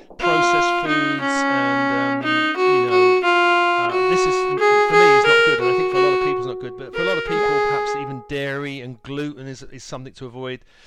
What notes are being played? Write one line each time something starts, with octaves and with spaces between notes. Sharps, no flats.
F4
D#4
C#4
D#4
F#4
F#4
F4
F#4
G#4
G#4
A#4
F#4
F#4
A#4
G#4